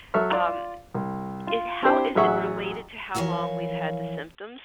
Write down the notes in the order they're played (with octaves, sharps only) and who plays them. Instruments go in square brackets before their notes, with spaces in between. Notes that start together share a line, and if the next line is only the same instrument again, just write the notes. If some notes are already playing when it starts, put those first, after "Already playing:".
[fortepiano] F#3 A4 E5 C#6 F6
F4 D5
C2
F4
C4 D4 E4 G4 C5 G5
A1 F#3 G#4 E5 F#5 C#6
[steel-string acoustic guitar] E3 F3 A#4 C#5 F5